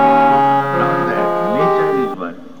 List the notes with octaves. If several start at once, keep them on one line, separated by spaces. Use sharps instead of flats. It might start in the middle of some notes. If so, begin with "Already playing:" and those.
Already playing: D#2 C#4
C#3
F3
G#3
G4